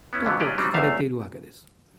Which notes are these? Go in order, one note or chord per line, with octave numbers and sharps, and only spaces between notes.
B3 C#4 E4
F2 G#2 D3 F3 F#3 B3
C#4 E4 G4 G#4 D5 D#5
F#3 G3 C4 D4 D#4
G1 E2 A3 E5 F5